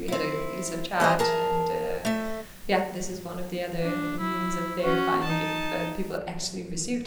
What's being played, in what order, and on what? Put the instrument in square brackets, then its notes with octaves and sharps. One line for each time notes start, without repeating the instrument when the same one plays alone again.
[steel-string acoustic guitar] C4 E4
G3 C4 C5 D#5
G#4 A#4 A5
A3 E5
[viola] D4
E4
C#4 F#4
D#4 A5